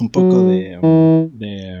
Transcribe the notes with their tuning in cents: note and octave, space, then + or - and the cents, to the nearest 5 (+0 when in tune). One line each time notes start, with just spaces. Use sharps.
F#3 -5
E3 -40